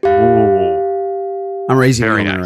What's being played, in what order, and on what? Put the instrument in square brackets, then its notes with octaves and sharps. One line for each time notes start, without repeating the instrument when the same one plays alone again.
[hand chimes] G4 F5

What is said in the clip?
Ooh. I'm raising Very my nice.